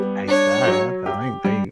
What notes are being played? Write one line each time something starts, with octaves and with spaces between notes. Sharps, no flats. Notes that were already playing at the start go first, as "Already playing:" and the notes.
Already playing: G3 B3
D4 C#5
F#3
G4
G3